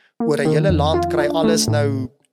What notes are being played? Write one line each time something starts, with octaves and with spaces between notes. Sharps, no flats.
A#3
D#3
F2
F4
D4
A3
A2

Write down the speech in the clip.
Oor 'n hele land kry alles nou